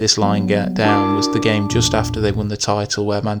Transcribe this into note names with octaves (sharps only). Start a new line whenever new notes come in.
F#3 G3 B3
D4 E4 F#4 A#4 D6
A1 E2 A#2